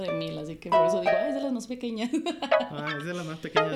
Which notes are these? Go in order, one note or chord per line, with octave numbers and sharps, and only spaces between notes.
D5
F#4 B4 E5 B5
C#5 D#5 E5 G5
C#5 D#5 E5 F#5 G#5 B5
C#6 E6 G6 A6
G#4 A4 D#5 F5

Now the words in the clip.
de 1000, así que por eso digo, ay, es de las más pequeñas. Ah, es de las más pequeñas.